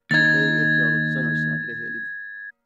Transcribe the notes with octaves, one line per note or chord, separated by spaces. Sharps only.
D#2 D#4 G#6 A6